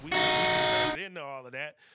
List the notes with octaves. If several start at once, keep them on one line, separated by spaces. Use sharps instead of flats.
D#4 F#4